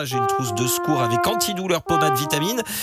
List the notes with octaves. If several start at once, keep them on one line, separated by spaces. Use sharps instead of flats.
G4
F4
G4
D#4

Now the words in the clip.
J'ai une trousse de secours avec antidouleur, pommade, vitamine.